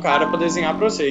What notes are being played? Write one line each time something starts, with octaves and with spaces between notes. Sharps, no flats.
F#1 A5 C6 G6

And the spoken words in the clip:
cara para desenhar para você.